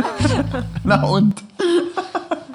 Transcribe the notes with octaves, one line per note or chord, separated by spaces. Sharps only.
A1 G#2 B3
D2 D3 C4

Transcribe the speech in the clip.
Na und?